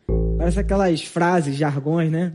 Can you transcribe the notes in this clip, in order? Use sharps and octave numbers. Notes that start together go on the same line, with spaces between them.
A1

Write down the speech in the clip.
Parece aquelas frases, jargões, né?